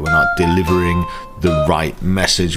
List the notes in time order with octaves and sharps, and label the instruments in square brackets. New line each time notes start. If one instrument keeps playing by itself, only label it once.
[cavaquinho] F5
A5
C5
D#5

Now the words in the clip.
We're not delivering the right message.